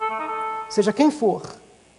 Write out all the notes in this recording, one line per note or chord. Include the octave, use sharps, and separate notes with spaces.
A4
A3
D#4
A4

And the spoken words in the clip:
Seja quem for,